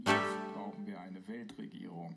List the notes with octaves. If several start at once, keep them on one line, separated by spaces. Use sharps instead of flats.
G3 A3 G4 A4 E5